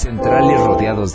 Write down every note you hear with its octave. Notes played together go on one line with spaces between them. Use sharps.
G2 E3 A3 C4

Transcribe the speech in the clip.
centrales rodeados